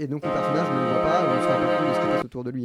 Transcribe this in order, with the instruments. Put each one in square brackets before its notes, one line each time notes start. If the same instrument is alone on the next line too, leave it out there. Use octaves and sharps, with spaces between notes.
[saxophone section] G#2 F3 C4 D#4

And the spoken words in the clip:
Et donc le personnage ne le voit pas ou ne se rend pas compte de ce qui se passe autour de lui.